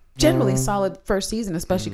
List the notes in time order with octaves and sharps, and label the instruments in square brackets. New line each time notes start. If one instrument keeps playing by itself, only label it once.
[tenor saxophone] C3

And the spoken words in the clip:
generally solid first season, especially mm.